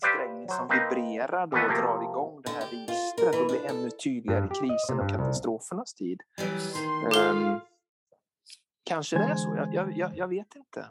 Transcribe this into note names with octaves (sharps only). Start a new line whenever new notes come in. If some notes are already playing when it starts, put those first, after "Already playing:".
G4 B4 C5 D5 E5 F5
F#3 C5
A#3 C4 D#4 B4 C5
D#3 E3 B3 A4 B4
C3 F3 A3 A#3
D3
G4
F4
A#4
E3
D4
A4
G2
G4
D#5
C3
G2
C2
E3 F#3 G3
D#3 C6
F4 A4 F5 G7
D3 E3 G#3 C5 G#5 G#6